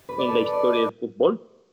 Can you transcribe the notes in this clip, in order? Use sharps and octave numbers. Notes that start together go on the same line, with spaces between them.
B4
D5
A4
B4
D5
D5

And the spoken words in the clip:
en la historia del fútbol.